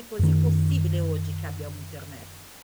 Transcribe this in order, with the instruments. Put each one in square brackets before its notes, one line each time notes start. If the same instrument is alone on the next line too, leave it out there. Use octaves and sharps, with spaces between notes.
[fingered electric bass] F#2 D#3